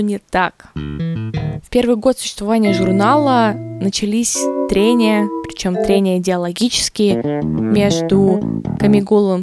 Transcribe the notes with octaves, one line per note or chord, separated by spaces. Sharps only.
D2
E3
A2
D1 D#3
A#2 E4 E5 C7
C#4 F#4 C5 D5 B5
E4 A#4 B5
G#3 G4 A4 E5 F5
A#2
D3
D#2
A2
F#1
E3
G1
G#3
A1
D#1
C#2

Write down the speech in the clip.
не так? В первый год существования журнала начались трения, причем трения идеологические, между Камигуловым